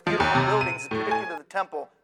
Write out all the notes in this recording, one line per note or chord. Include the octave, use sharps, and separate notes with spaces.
F3
D#2
C3
D#7
A2
G#5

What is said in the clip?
beautiful buildings, particularly the temple,